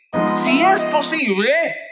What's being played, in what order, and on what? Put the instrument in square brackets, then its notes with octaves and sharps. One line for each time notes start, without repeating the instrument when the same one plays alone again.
[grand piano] F3 G#3 B3 D#4 [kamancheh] D#5
[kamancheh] E5
D#5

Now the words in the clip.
si es posible,